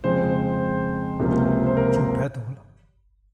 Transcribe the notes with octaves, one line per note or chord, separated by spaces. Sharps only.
F2 C#3 G#3 C4 C5
C#2 C3 F3 A#3 C#4
C5
A#4
A#4